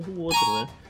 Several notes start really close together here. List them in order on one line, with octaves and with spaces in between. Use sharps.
G#5 A#5 C#6